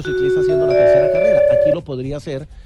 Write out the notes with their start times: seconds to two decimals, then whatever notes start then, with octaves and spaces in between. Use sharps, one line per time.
0.05 F#4
0.49 E5
0.71 D5
0.93 C#5
1.15 D5